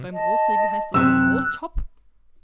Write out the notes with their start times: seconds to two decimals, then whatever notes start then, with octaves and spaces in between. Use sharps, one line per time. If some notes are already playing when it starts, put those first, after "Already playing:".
0.11 D#5 A5
0.94 F#2 C3 E6 F#6